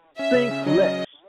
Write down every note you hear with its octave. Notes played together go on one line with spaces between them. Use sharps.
C#4 E5
C#3
C#4
F#3 D#5
C#4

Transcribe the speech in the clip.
think less.